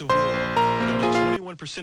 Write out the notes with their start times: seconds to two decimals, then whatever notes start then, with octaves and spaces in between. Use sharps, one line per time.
0.10 A#1 C5 C6
0.33 A#1
0.56 A#1 A#4 A#5
0.80 A#3
1.03 F4 G#4 G#5
1.15 F4 F5